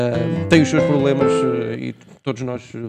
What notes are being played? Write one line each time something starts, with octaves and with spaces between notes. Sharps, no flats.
E3
G2
C4
E3 C5
E3
C4 A4